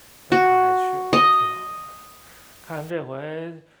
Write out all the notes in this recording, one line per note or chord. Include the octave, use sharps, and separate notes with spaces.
F#4
D#5